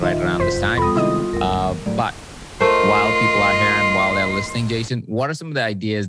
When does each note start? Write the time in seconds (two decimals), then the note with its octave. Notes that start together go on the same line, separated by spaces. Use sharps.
0.02 D#1 D#3 F4 D#5 E5
0.39 F1 F#2 C5 B6
0.77 E2 G3 B3 A4 B5 D#6
0.95 C3 D#3 G#3 E4 D#5 D#6
1.33 G1 D2 A#4
1.86 A2 F#3 A3 D5
2.61 A3 F4 A#4 C5 D#5 C6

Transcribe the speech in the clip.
right around this time. Uh, but while people are here and while they're listening, Jason, what are some of the ideas